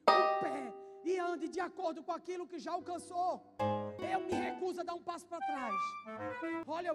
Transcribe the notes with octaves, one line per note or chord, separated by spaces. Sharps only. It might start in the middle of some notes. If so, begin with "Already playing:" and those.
G4 D#5
G#2 D#4 C5 D5 G#5
E4 F#4
B3 G5 A5
G5
C#5
D6
A3
G#2
B4
E4